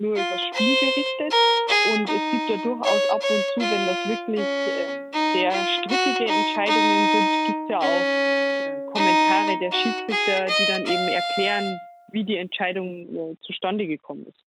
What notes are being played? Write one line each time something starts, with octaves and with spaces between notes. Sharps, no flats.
F4
C5
A#4
G#4
D#4
C#5
C#5
F4
C#4
D#4
F4
F#4
D#4
D#4
C#4
D#4
F#4
G#4
D#5
F5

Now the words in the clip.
nur über das Spiel gerichtet. Und es gibt ja durchaus ab und zu, wenn das wirklich ähm, sehr strittige Entscheidungen sind, gibt es ja auch äh, Kommentare der Schiedsrichter, die dann eben erklären, wie die Entscheidung äh, zustande gekommen ist.